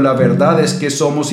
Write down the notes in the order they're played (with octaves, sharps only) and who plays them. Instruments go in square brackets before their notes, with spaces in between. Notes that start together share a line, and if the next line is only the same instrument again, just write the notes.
[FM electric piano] C#3 F#3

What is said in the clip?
la verdad es que somos